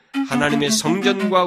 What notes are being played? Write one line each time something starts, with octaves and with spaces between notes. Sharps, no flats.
C#4
B3
A#3
A3
A#3
B3
G#3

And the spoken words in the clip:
하나님의 성전과